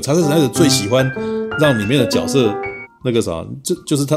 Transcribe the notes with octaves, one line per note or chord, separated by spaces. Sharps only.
G3
C3
D7
G6
A3
F6
G#6
E7
C#4
B3
G4
C#7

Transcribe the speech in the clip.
查克史奈德最喜欢让里面的角色那个啥，就就是他。